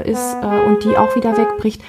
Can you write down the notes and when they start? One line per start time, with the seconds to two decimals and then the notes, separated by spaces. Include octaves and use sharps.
0.13 B3
0.50 G#4
0.88 C5
1.31 G#4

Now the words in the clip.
ist äh, und die auch wieder wegbricht,